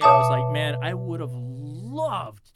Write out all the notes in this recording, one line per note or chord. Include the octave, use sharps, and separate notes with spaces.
B2 C#5 E5 A5 D6